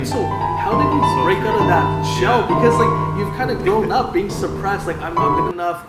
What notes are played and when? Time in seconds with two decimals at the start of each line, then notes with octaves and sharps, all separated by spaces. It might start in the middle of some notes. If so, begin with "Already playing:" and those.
Already playing: G1 G2 D#3
0.11 G5 A5
0.31 B5
0.41 G#5 A#5
0.72 G1 G2 D#3 C6
0.81 B5
0.92 A#5
1.02 A5 B5
1.51 A#5
1.60 G1 G2 D#3 A5 B5
2.49 G1 G2 D#3 A#5 C6
2.72 C6
2.79 B5 C#6
3.39 F1 D#2 D3
4.27 F1 D#2 D3
5.17 F1 D#2 D3 B5 C#6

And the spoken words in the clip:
Mhm. So how did you So break true. out of that shell? Yeah. Because like you've kind of grown up being suppressed, like I'm not good enough.